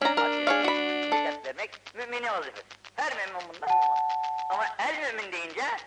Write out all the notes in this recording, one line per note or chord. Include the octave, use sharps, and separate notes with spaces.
C#4 D4 A#5
A#4
G#4 C#5 F5
F#4 B5
A4
F#5 A5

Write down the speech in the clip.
hac etmek, zekat vermek müminin vazifesi. Her mümin bundan umar. Ama el mümin deyince